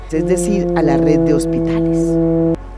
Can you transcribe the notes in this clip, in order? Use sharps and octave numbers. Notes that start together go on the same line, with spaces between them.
F3
E3
E3
E3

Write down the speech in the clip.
es decir, a la red de hospitales.